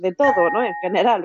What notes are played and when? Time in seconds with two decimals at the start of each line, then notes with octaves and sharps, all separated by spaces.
0.24 G#5 A#6